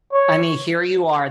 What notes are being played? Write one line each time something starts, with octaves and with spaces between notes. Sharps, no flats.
C#5